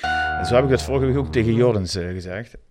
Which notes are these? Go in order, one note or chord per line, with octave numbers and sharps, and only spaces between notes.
D#2 F5 F#5
C#3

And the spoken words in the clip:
En zo heb ik dat vorige week ook tegen Jordans eh, gezegd.